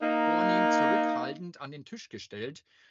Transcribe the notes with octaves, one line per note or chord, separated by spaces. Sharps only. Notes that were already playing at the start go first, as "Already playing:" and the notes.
A#3 D#4